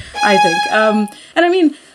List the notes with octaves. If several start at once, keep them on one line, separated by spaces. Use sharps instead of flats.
G#5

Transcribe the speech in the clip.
I think. Um, and I mean,